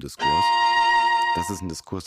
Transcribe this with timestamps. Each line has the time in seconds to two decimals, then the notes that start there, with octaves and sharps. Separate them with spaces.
0.20 F4 A#5